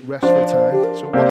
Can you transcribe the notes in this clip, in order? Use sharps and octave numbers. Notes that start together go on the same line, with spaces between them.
F3 D4 F4 C5
C5
G4
A#4
C3 A#3 G4 C5 D5